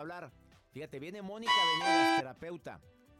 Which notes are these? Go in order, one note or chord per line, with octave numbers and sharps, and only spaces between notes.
B5 C#6
E4 G5